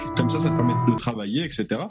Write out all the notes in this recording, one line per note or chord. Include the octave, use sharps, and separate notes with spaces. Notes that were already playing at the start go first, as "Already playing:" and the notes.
Already playing: A3 D4 E4
A2 E3
E3 E4
B2 B3
B2 A3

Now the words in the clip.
Comme ça, ça te permet de travailler, etc.